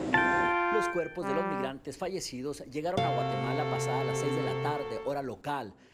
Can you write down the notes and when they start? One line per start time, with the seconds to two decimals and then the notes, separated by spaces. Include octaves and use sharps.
0.14 F4 G5 A5
1.23 G3
2.97 C3 A#3 F#4 A4 F5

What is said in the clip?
Los cuerpos de los migrantes fallecidos llegaron a Guatemala pasada las 6 de la tarde, hora local.